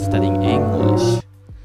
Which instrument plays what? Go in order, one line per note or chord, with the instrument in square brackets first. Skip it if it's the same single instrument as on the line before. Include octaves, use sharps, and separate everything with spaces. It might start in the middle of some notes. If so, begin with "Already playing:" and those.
Already playing: [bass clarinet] G2
[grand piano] F#3
A3 D4 F#4
[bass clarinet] G#2 [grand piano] F#3
[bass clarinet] A#2